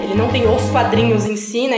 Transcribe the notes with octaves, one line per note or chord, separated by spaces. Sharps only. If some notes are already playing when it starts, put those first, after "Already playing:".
Already playing: G#3 D#4 G#4 C5
G2
G2
F2
G2
G#2
A#2